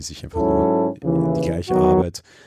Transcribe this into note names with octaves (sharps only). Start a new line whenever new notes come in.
G#2 F#3 C#4 E4 A4
D#2 C#3 E3
D#3 F#3 B3 F#4